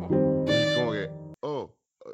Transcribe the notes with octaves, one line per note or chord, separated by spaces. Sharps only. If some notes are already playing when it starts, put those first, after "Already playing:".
Already playing: F2
D#3 G3 C4
D#3 D5